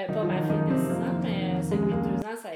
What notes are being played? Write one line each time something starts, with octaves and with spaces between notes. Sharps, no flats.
D#3 F#3 D#4
F3 F4
F#3
D#3 D#4
F#2 D#3 D#4
C3 D#3 C4
F2 A#3
F2
D#3
F2
C#2 G#3
G#3
C#2 A#3